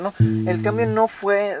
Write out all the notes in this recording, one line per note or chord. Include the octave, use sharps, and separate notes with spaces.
A2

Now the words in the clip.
No, el cambio no fue